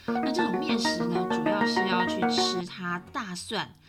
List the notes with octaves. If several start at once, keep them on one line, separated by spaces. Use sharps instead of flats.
A#3
F#5
D#4
A#3 A5
F#4
A#3
D#4 A#5
A#3
F#4
A#3 A5
D#4 A5
A#3 A#5
F#4 A#5
A#3
A#5
D#4
A#3 F#5
F#4